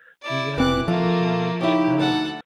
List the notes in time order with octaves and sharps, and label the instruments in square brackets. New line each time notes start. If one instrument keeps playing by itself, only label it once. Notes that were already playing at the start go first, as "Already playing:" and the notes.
[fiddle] E4 D5
[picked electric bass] F1 C4 [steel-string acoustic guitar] E3 [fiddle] D6 F#6
[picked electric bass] F3 [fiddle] A3 A#3 [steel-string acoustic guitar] F4 A4
[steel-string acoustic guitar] C#3 E4 [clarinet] D#4 [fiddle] G4
[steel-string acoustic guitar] D2 [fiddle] A4 F#5